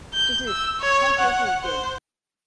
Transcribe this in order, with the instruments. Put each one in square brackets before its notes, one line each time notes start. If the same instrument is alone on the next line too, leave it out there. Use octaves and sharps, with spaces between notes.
[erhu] G6
E6
C#5
F#5
C5